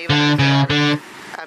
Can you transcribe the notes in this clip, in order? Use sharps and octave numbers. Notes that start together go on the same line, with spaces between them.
D3
C#3
D3